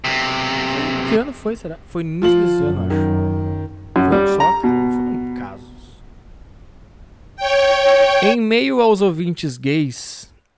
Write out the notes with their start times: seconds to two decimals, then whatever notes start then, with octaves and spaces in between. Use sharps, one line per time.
0.04 B1 C3
2.22 F3 F4 F#7
2.57 F#2
2.90 D#3
3.96 F#2
4.12 G3
4.40 A#5
4.64 B2
7.36 C#5 G5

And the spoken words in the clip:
Foi em que ano foi, será? Foi no início desse ano, acho. Foi um só, cara, não foi um casos. Em meio aos ouvintes gays,